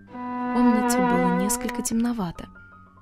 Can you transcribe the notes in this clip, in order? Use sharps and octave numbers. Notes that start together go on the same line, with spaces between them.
B3 B4